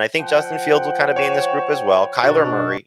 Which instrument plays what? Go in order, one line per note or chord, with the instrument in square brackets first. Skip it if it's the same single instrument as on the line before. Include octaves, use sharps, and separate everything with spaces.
[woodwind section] F3 F#5 G5
[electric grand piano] C#5 C#6 E7
[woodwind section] G#2 B2 D4 [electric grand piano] F#4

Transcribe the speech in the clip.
I think Justin Fields will kind of be in this group as well. Kyler Murray.